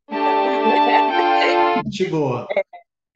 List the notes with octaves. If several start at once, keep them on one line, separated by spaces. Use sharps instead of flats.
A3 D4 G4 A5
A5
D4 F4 A4 G5